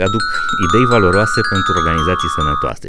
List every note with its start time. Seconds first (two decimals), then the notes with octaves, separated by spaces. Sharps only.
0.07 E6
0.20 F#6
0.34 F6
0.49 E6
0.63 D6
0.70 D#6
0.91 F6
1.13 F#6
1.34 F#6
1.44 G#6
1.55 E6
1.66 D#6
1.77 D6
1.98 C#6
2.20 D6
2.40 D#6